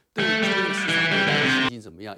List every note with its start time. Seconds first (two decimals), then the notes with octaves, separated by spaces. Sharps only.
0.20 A3
0.43 G3
0.89 E3
1.12 G3
1.27 D3
1.43 C3